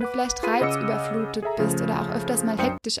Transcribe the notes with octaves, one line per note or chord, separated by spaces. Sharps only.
B4 F#5 D6
F4 G#4 B4 B5 D#7
C#3 D#5 F#5 D6 E6 C#7
G#4 A4 E5 A#5
C#3 F3 A3
F#2 D4 C5 G5 D#6 C#7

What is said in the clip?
du vielleicht reizüberflutet bist oder auch öfters mal hektisch